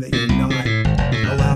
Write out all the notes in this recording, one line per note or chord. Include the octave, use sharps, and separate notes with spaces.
A#2
C2
C3
A2
G#1
F1
A2
F#2
G#1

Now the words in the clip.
that you not allow